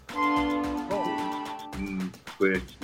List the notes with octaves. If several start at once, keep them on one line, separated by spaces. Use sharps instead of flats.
B3 D4 F4 A4 C6
A3 D4 G4 B5